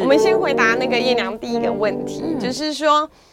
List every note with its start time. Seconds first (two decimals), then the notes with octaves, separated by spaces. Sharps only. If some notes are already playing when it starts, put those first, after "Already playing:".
0.10 G2 D#3 F#3 A3
0.46 A#3
0.80 A#3
1.48 F#2 D3 G3 A#3
1.83 B3
2.16 B3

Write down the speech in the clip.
我们先回答那个燕良第一个问题，就是说，